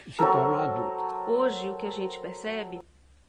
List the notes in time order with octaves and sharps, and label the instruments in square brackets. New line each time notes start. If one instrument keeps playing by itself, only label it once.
[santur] F#3 C4 A4 A#4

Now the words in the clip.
se tornam adultas. Hoje, o que a gente percebe